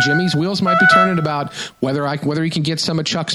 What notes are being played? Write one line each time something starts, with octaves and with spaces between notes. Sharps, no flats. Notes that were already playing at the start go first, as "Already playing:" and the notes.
Already playing: F#5
E5
F#5
E5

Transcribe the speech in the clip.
Jimmy's wheels might be turning about whether I whether he can get some of Chuck's